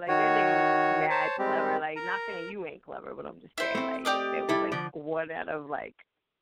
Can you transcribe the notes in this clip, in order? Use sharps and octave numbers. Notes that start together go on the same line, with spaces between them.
D#3 F#4 C#5
C5 C#5 A5
G3 G#3 C4 G4
A#4 A#5
E4 C5
A3 C4
G4 D5 D#5
G3 E4 A4
D3 F3 D5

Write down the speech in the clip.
Like that nigga was just mad clever. Like not saying you ain't clever, but I'm just saying like that there was like one out of like